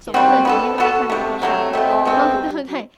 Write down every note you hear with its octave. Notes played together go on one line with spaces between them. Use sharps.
G3 C4 F#4
B3 F#4 A4
B3 F#4 A4
C3 F#3 A3
C3 F#3 A3
B2 A3 C4
B2 A3 C4